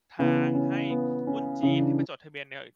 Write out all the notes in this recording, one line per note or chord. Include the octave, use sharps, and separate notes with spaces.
C#3 E3 B3
C#4
B3
C#4
C#3 E3 C#4
D4